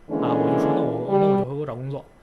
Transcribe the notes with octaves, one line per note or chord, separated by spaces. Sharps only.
D3 E3 G#3 A#3 C#4 D4
G3